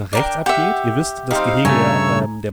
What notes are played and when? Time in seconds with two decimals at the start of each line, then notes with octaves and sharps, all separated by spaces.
0.13 D4 A#4 G5
0.46 G4 E5 F#5
1.31 G3 C4 D#4 F5
1.65 G2 C#3 A3 C#5 G#5 A#5 C#6 E6